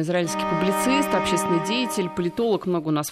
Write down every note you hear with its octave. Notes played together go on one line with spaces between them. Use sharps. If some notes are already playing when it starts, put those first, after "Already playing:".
G3 D#4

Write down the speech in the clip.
израильский публицист, общественный деятель, политолог. Много у нас